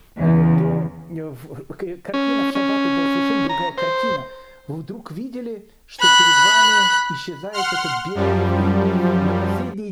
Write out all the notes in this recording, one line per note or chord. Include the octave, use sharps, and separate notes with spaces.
E2 C#3
C#4
C#4
A#5
C5
B5 F#6
F#5 C6 F6
F#2 F3 G3